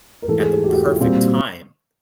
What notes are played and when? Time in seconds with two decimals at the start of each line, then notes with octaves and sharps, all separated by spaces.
0.22 A#4
0.28 G#2 E3 A3 A4
0.40 G#4
0.52 G4
0.64 G4
0.69 F#4
0.74 G4
0.83 E4
0.92 F4
1.01 A#2 G3 C4 F#4